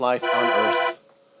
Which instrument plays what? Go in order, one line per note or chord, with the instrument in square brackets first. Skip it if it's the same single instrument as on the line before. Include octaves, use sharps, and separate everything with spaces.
[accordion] F4 B4 E5 G5 B5